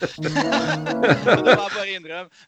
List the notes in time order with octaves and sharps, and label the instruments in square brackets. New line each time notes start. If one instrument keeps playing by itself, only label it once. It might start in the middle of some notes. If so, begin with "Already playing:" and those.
[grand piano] D#3
A#3 C#4 E4 B4
D#3
A#3 C#4 E4 B4
G#3
D#4 F#4 A#4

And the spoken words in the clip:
det må jeg bare innrømme.